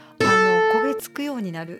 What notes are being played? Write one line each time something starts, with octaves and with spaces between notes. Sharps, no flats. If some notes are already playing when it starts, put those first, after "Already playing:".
A4